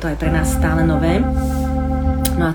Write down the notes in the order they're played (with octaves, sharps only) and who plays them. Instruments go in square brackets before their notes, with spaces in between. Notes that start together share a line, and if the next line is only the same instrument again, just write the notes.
[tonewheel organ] D2 C4